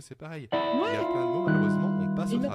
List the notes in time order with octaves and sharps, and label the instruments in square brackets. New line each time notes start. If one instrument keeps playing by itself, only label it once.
[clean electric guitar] E4 D5 F#5
[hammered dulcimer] F4
[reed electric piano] D#3 G3 F#6